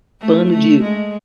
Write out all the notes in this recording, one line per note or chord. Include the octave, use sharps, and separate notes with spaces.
A3
A3
G#3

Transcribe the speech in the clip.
panos de.